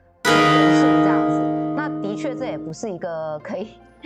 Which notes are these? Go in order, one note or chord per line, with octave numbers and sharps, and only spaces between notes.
D#3 A#3 G#4 B4